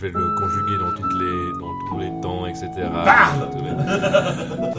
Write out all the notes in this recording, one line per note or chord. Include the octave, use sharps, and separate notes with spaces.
G#2 D#3 G#3 E6
F#1 F#2 C#3 E6
D#6
B5
A1 A2 E3 F#5
C#2 C#3 E3 G#3 B3
F#1 E2 B2 F#3
F#3 B3 E5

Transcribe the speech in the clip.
vais le conjuguer dans toutes les, dans tous les temps, etc. Les-